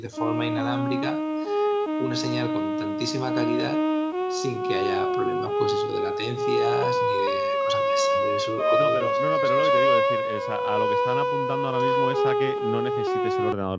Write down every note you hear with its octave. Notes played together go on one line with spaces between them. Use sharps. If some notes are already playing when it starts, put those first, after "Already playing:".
D#4
C#4
D#4
G#4
D#4
D#4
D#4
F#4
F#4
G#4
G#4
G#4
B4
C#5
D#5
C#5
B4
B4
G#4
G#4
F#4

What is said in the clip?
de forma inalámbrica una señal con tantísima calidad sin que haya problemas, pues eso, de latencias ni de cosas de estas. no, pero, no, no, pero lo que te digo, es decir, es a, lo que están apuntando ahora mismo es a que no necesites el ordenador